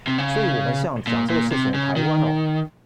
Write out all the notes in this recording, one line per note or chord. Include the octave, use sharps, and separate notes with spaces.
C3
C#3
A#2
A#2
C3
C#3
D#3